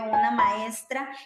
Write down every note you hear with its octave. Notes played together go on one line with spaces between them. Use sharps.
G#5
B5